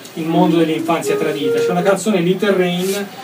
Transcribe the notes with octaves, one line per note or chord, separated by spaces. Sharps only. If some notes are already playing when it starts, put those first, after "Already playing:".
D#4
E4
G#4
A#4
G#4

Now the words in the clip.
il mondo dell'infanzia tradita, c'è una canzone Little Rain